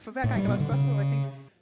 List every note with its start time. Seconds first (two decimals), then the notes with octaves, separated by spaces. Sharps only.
0.24 A2
0.36 G3
0.48 B2
0.60 D3
0.72 C#3